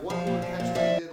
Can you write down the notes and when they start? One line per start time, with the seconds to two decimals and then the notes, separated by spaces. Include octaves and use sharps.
0.10 F3
0.27 A#2
0.42 F3
0.60 A#2
0.75 F3 D5 E5